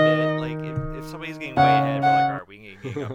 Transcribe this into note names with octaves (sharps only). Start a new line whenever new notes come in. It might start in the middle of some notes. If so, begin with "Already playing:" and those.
Already playing: D#3 D#4 D#5
C#3 C#4 F#5
F#5